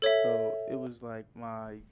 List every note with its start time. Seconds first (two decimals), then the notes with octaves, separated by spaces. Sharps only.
0.02 A4 C#5 E5